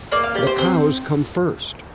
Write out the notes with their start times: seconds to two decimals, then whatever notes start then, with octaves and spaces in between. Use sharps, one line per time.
0.12 A#3 D5
0.23 F5
0.35 G4 D5
0.47 C5
0.58 C4 C5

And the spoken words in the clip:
the cows come first